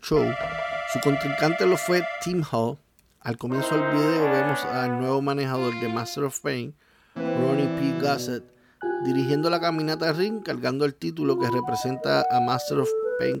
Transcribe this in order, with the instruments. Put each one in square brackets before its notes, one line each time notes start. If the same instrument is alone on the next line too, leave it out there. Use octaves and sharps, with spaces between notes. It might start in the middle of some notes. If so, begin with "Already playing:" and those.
[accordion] D5 E5 F5
[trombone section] C4 D#4 E4 A#4 C5
B3 C#4 D4
B3
[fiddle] F4
[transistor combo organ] E3 [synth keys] A#3 B4 [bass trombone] C4
[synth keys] D5
[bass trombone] B2
[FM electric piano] F4 G4 G#5 F#6
[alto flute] F4
B5
F#5
D#5
A#4
F#5
D5
A4
B4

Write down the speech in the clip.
show. Su contrincante lo fue Tim Hall, al comienzo del video vemos al nuevo manejador de Master of Pain, Ronnie P. Gossett, dirigiendo la caminata ring cargando el título que representa a Master of Pain